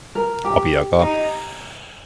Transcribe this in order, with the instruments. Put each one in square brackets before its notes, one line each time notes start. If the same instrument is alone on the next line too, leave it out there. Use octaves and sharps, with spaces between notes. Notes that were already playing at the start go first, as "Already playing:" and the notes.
[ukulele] A#4
G4
[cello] D#4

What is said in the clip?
abi, aga